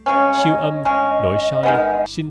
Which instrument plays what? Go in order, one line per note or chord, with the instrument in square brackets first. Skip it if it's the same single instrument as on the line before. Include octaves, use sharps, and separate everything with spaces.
[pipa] C#3 G#3 C#4 [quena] C#5
[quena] D#5
[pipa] C#3 G#3 C#4
D#3 G#3 B3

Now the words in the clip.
Siêu âm, nội soi, sinh